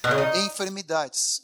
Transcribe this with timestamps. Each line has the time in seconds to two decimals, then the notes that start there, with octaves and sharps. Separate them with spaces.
0.04 B2
0.11 C#3
0.18 D#4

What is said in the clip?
enfermidades.